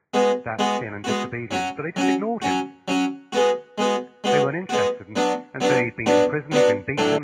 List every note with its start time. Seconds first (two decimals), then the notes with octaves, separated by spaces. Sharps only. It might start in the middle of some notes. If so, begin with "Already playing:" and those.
0.14 G#3 B3 F#4
0.59 G#3 B3 F#4
1.04 G#3 B3 F#4
1.51 F#3 C#4 F#4
1.96 F#3 C#4 F#4
2.42 F#3 C#4 F#4
2.88 F#3 C#4 F#4
3.32 G#3 B3 F#4
3.78 G#3 B3 F#4
4.24 G#3 B3 F#4
4.69 G#3 B3 F#4
5.16 F#3 B3 D4 F#4
5.60 F#3 B3 D4 F#4
6.06 F#3 B3 D4 F#4
6.52 F#3 B3 D4 F#4
6.98 A2 F#3 A3 D4